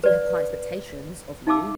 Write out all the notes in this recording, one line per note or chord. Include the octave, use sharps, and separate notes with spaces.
B4 D5 F5
D#4 E5 F5 A5 D6 E6